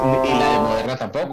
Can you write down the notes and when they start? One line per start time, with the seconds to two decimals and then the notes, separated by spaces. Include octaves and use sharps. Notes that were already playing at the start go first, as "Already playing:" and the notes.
Already playing: C3
0.28 D3